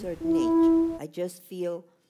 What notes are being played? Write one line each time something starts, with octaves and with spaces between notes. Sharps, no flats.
E4